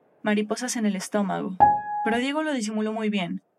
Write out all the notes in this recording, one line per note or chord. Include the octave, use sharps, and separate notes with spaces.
G#5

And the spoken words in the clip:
Mariposas en el estómago. Pero Diego lo disimuló muy bien.